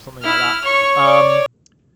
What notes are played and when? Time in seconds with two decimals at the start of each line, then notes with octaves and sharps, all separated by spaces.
0.23 E4 F6
0.65 C#5 C#6
1.04 D5